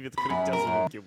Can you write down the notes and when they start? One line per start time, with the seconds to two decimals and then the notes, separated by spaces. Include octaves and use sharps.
0.18 B5
0.30 F#2
0.53 A#4
0.67 F#2